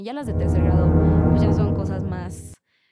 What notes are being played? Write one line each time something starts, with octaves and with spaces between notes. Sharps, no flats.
G1 E2 A#2 D#3